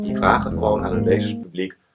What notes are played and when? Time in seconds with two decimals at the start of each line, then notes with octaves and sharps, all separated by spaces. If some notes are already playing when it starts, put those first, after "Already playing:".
Already playing: G#3
0.09 C3
0.23 F1
0.37 F1
0.51 E2
0.66 C3
0.80 F1
0.94 G#2 A#3
1.09 G#2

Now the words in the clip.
die vragen gewoon aan hun lezerspubliek